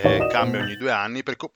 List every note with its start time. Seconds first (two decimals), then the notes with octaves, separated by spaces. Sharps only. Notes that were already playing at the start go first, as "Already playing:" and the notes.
0.04 A1 D#2 G4 C#5 E5
0.18 F#4 D5 D#5 D#6 E7
0.38 B2 C5
0.59 G6 A6 F#7